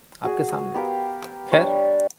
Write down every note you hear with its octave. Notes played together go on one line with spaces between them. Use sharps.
F#4 G#4
B3 G4 A#4 F5
G3 D4 C#5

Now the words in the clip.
आपके सामने। खैर